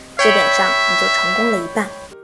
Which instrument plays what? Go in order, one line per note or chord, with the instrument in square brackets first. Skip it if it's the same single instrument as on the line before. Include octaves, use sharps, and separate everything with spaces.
[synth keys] C#5 G5 B5 [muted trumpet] E5